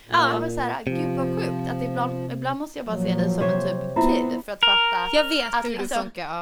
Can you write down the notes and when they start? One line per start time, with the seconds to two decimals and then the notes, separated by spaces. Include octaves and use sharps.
0.07 A#2
0.87 C3 F3
2.86 A#2 F3 F#3 A#3
3.40 C3 C5 C#5
3.96 B3 C4 E4 F4 E5
4.63 A#4